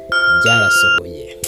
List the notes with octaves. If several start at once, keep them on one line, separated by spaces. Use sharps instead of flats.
F6
F7